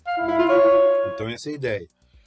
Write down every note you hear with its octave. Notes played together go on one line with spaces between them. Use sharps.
F5
E4
E4
F4
C#5